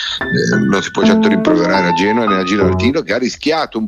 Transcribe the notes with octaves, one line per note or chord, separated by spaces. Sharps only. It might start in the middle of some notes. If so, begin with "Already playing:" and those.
A6
F#6
A3
D#4
A5
D#6
F#2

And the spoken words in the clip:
eh, non si può certo rimproverare a Genoa né a Girardino che ha rischiato un